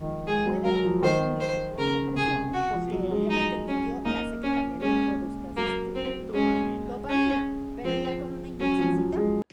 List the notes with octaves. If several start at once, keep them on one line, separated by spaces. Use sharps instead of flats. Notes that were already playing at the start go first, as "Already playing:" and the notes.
Already playing: D#3 F3
G#3 G#4
F#3
F#3 A#4
F3
D#3 C5
C5
C#3 A#4
C3 G#4
F#4
F3
F#3
G#3
D#4
C#4
A#3 D#4
C#4
G#3 C#4
F#3 A#3
C4
G#3 C#4
C#4
F3 C4
F#3 C#4
F3
F3
F#3
G#3